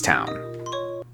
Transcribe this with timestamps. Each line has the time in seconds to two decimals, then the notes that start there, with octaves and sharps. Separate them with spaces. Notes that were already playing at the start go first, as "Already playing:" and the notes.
Already playing: D#4
0.09 G4
0.27 A#4 D#5 D#6
0.44 F4
0.60 D#5
0.66 C6
0.72 C#5 C#6
0.78 F4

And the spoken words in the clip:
town